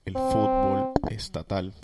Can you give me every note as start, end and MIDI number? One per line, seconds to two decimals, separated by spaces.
0.16 0.91 60